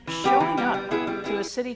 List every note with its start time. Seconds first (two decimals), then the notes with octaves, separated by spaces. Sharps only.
0.07 E3
0.24 G3 B3 G4
0.40 E3
0.57 G3 B3 G4
0.74 G3
0.91 B3 E4 G#4
1.07 G3
1.24 B3 E4 G#4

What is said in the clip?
showing up to a city